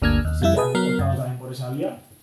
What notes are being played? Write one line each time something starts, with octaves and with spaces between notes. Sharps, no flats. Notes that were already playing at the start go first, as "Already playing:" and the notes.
G1 D2 D3 A#3 F6 G#6
D#2
F2 G3 E4 E5
G#4 B4 A5 D#6
F#3 B3 A#4 F6 C7
F#2